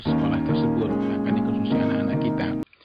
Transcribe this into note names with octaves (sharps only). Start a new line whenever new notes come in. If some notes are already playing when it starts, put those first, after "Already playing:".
D#2 D#3 A#3 C#4
D#2 D#3 A#3 C#4
A#2 G#3 C#4
A#2 G#3 C#4
C3 D#3 A#3 D#4
C3 D#3 A#3 D#4